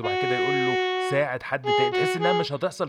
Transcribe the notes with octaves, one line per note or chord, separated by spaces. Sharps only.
F#4
G#4
F#4
G#4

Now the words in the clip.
وبعد كده يقول له ساعد حد تاني تحس إنها مش هتحصل